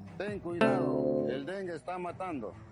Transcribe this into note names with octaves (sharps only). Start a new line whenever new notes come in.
D2 C3 A3 C5